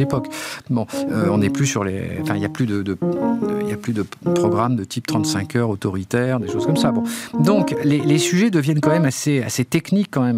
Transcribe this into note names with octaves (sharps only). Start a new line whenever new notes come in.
C#4
D#4
C#4
D#3
F3
C#3
D#3
F3
C#4
A#3
G#3
F3
D#3
G#4
F4
D#4
C#4
A#3
A#3
C#4
D#4
A#4
F4
D#4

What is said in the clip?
époques. Bon, euh, on n'est plus sur les, enfin il y a plus de, de il y a plus de programmes de type 35 heures autoritaires, des choses comme ça. Bon, donc les, les sujets deviennent quand même assez assez, technique quand même.